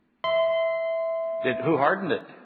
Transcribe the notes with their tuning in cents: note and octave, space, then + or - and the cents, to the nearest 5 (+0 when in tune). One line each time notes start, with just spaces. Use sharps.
E5 -5 C6 -20